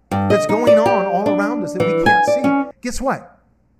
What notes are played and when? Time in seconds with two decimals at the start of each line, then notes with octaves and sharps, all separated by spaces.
0.11 G2
0.30 D#5
0.49 D#4
0.67 D5
0.86 G4
1.26 D4
1.80 E3
2.06 G#5
2.27 D5
2.44 C#4